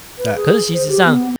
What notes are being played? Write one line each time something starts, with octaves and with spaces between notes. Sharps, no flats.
B4
G#4
C5
G4
B3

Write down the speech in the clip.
对，可是其实上